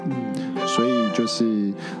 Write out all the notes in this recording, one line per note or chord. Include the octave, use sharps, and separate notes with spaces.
D5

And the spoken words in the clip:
嗯，所以就是